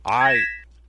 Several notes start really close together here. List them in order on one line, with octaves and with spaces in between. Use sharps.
G#6 A#6 E7 B6